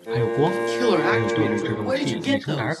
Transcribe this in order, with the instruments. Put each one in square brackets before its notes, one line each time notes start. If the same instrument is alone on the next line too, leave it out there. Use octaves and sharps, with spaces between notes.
[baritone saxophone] A#2
E2
F2